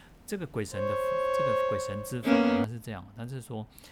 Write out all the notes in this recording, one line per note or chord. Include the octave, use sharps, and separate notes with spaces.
C5 C#5
A#3 B3 C#4